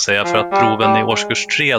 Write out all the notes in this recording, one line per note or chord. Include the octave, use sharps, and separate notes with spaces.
F3
G3
G3
G#3